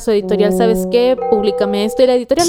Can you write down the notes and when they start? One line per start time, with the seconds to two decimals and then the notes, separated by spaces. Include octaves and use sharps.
0.22 F#3
1.18 A#4 B4 G5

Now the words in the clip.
su editorial, ¿sabes qué? Públicame esto y la editorial